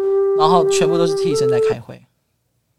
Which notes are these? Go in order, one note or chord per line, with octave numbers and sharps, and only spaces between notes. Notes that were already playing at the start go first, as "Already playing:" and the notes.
Already playing: G4
A4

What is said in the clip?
然后全部都是替身在开会。